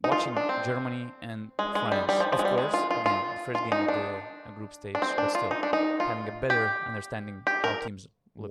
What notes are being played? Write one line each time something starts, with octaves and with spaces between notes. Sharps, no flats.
D#4
F4
D4
C4
G#3
G#3
G3
G3
F3
F3
G#3
G3
G#3
F4
F4
F4
F4
D#4
D4
D4
C4
D4
F4
D#4
D4
D#4
F4
G4
G4
A#4